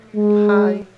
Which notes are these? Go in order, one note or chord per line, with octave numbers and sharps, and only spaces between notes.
G#3